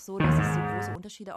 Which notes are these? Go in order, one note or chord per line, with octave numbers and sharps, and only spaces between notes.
D#2 D#3
G#2